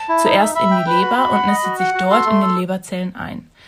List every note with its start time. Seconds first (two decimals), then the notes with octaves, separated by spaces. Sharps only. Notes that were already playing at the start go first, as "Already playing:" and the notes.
Already playing: A5
0.09 E4
0.24 D#4
0.39 E5
0.55 E5 B5
0.71 G5
0.86 B4 B5
1.01 F#4
1.18 F#4
1.33 F#5
1.47 D#5
1.64 F#4
1.80 F#5
1.95 F#4
2.10 A4 C6
2.26 A3
2.42 A4